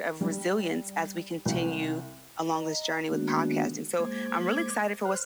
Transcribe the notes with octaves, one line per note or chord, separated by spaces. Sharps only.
G3
C2
D#5 A#5
D#3 G#3 A#3 B3 D4 F#4
G#3 A#3 C5 D6 G#6
C5 C6 F6 F#6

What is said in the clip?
of resilience as we continue along this journey with podcasting. So I'm really excited for what's